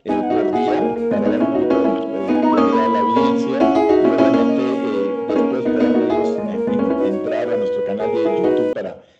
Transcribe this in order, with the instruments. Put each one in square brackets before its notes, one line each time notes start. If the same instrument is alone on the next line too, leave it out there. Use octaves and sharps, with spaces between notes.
[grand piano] B3 D#4 [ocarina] G#5
[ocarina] F#5
[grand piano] D#4 F#4
[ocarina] E5
[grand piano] E4 G#4 [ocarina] F#5
[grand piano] D#4 F#4
[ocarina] G#5
[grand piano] A#3
[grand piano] A#3 [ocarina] A#4
[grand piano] G#3 B3 [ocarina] D#5
[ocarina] C#5
[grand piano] B3 D#4
[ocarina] D#5
[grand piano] C#4 E4 [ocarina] C#5
[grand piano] D#4 F#4
[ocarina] B4
[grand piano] C#4 E4
[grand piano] C#4 E4 [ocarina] A#4
[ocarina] C#5
[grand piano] B3 D#4 [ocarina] D#5
[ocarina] G#5
[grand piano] B3 D#4 [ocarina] A#5
[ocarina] E6
[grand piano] A#3 C#4 [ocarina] D#6
[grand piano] A#3 [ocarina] B5
[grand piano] A#3 C#4
[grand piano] C#4 E4 [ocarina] F#5
[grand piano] E4 G#4
[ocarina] E5
[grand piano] D#4 F#4
C#4 E4
C#4 E4
A#3 C#4
[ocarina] D#5
C#5
B4
A#4
[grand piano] D#4 [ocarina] B4
[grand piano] A#3 C#4 [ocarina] A#4
[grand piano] B3 D#4
B3 D#4
D#4 F#4
[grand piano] E4 G#4 [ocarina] E5
[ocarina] D#5
[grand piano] A#3 [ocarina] C#5
[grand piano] G#3 [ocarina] D#5
[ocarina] C#5
[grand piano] A#3 [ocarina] A#4
[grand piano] G#3 B3 [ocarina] B4
[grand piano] A#3 C#4
[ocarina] B4
[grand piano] C#4 E4
[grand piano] D#4 F#4 [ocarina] B4
[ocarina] C#5
D#5
B4
[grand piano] G#4 [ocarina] A#4
[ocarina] B4
[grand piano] E4 G#4 [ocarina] A#4
[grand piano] D#4 F#4 [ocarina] B4